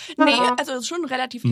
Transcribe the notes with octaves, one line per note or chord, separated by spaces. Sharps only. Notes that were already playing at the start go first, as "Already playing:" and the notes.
D#4
D4
A#3
B3